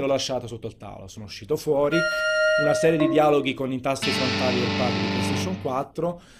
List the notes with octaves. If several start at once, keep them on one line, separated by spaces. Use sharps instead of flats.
D#5 F6
D#5
E4 D#5
G2 A3